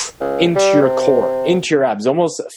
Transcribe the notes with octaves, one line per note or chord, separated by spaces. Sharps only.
C#2
G3
C3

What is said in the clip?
into your core, into your abs, almost